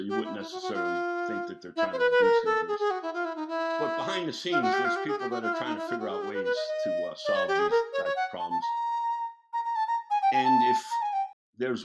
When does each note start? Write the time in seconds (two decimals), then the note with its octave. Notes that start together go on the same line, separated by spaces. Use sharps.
0.09 G4
0.24 E4
0.39 E4
0.51 F#4
0.62 F#4
0.74 F4
1.76 E4
1.92 C5
1.99 B4
2.11 B4
2.22 A#4
2.45 A4
2.68 G#4
2.79 G#4
2.91 F#4
3.02 E4
3.14 F4
3.25 E4
3.36 D#4
3.48 E4
4.51 F4
4.62 F#4
4.73 G4
4.85 F4
4.96 G4
5.08 G#4
5.19 G4
5.31 F#4
5.42 F4
5.53 E4
5.65 D#4
5.76 E4
5.88 F4
6.00 F#4
6.10 G#4
6.22 G4
6.33 B4
6.44 B4
6.56 D#5
6.68 D#5
7.25 D5
7.36 C#5
7.48 G4
7.59 G#4
7.71 A#4
7.93 C#5
8.05 C#5
8.16 F#5
8.39 A5
8.50 A5
8.62 A#5
9.53 A#5
9.65 A#5
9.76 A5
9.88 A#5
10.10 G#5
10.22 G5
10.33 G#5
10.44 A5
10.91 A#5
11.02 G#5
11.13 G5